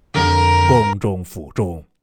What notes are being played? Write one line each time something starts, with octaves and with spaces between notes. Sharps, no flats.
F2 D3 A#4